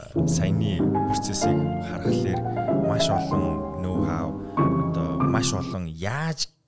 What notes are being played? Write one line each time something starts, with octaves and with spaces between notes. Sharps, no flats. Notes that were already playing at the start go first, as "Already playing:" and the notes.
F1 E2 C#3 E3
G#1 G#2 D#3 G3
G#5
G#5
F#2 D3 F3 A3 F5
A#1 A#2 G3 B3
G5
F#5
F5
C#2 C#3 E3 G3 E5
D#5
E5
G5
F#5
D#2 D#3 G#3 C#4 C6
G#1 G2 D#3 G#3 B3
F2 C#3 E3 G3 C#6
C#2 C3 F3 D6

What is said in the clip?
саяны процессыг харахаар маш олон ноу хау одоо маш олон яаж